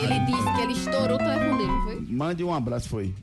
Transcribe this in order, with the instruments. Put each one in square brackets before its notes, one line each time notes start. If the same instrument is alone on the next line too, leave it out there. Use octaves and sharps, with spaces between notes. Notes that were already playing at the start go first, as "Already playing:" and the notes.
Already playing: [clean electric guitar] C3
[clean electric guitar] B3 [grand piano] G5
[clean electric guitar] F#3 [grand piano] C6
[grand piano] A5
[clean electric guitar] C4 [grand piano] B5
[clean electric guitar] F#3
[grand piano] D#5
[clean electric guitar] A2
[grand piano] E5
[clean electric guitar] A2 [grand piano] E5
[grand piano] D#5
[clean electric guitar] C4
[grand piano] C6
[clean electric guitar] F#3
[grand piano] B5